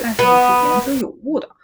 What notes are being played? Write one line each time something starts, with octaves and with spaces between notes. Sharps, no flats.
B3